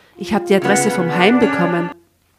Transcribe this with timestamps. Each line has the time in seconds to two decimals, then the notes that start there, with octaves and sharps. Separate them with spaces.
0.17 F4
0.62 C#3 B3 F#5
1.10 D4 G4 D5
1.42 C#4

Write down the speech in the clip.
Ich habe die Adresse vom Heim bekommen.